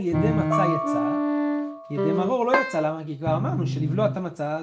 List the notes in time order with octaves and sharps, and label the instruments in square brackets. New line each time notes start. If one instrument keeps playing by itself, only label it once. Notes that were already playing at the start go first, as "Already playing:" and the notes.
[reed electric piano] F2 B2 E3 [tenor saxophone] D#3
[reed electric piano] E5 C#6 D6
[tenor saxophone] D4
G3
[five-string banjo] C5
[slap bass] C3 D#3 F#3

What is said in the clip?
ידי מצה יצא, ידי מרור לא יצא, למה? כי כבר אמרנו שלבלוע את המצה